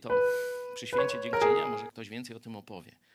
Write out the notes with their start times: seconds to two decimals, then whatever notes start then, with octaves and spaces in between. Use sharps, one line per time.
0.10 B4
0.93 B4
0.98 C#5
1.33 A#4
1.41 G#4